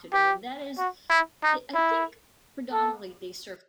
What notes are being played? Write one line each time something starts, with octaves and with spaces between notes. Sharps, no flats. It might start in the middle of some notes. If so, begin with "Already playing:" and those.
G4
F#4
E4
D#4
E4
A4